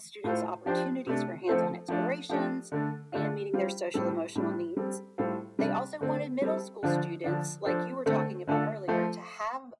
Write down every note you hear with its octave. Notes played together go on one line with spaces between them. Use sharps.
A2 A3 F4 A4 C5
F3 D4 G4 C5
C3 A3 D4
F3 A3 C4 A4 C5
F3 A3 D4 F4
F3 A3 D4 G4
D3 A3 D4
D3 A3 D4 F4
G3 F4 C5
A2 G3 C4 A4
A2 G3 D4
G3 C4 A4
A2 G3 F4 A4 C5
C3 G3 D4
D3 A3 C4
G3 C4 A4
D3 F3 D4 F4 C5
D3 F3 D4
F3 D4 A4 C5
D3 A3 C4 A4
D3 A3 D4 F4 A4
F3 A3 F4 C5